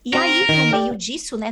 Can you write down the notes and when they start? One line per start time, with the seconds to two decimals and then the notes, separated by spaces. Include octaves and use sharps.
0.13 C4 F#4 A#4
0.49 D#3
0.73 G4 D5 G5